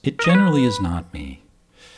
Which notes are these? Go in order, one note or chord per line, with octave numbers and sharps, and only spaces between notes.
A#4
D#5
C#5
B4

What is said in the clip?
It generally is not me.